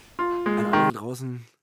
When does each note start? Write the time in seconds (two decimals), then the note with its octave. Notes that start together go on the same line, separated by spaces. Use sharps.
0.19 F4
0.46 G#3
0.73 D#3